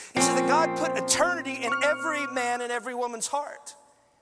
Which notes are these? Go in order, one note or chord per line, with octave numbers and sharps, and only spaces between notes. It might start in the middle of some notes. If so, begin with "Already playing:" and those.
A#2 F3 C4 C#4
C#6 F6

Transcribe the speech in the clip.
He says that God put eternity in every man and every woman's heart.